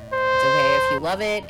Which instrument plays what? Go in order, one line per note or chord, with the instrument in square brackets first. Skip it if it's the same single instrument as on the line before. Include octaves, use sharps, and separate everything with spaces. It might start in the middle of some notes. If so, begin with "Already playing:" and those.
[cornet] C5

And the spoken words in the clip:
It's okay if you love it.